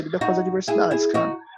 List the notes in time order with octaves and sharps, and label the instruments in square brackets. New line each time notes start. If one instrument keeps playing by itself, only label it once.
[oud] D#4 F#4
E4 G#4
E4 G#4
D#4 F#4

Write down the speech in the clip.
lida com as adversidades, cara.